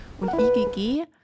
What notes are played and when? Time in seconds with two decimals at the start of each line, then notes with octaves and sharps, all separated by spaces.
0.23 A#4
0.28 F#5
0.33 E4
0.38 B4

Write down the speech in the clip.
Und IgG